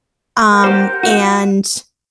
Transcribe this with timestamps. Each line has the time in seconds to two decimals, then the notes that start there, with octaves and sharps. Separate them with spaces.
0.51 A#4 F#5 G6
0.64 G4 C5
1.03 F#4